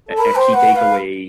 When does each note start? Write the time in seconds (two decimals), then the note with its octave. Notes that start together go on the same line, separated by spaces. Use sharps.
0.09 A4
0.18 A#4 B5
0.27 B4
0.35 C5 G5
0.53 B4 F#5
0.71 B4 F#5
0.76 F5